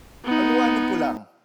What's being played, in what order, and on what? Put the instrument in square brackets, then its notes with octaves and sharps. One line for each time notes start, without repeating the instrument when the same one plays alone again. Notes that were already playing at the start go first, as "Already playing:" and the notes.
[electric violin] B3 D#4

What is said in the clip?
Paliwanag ko lang.